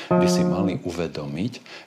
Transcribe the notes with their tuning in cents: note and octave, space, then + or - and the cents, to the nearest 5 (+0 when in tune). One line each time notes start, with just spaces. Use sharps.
F3 +35 D#5 +30 A5 -10